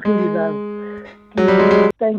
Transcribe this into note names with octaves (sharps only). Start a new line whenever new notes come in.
G#3
F#3
G3
G#3
G#3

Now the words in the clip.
realidade que tem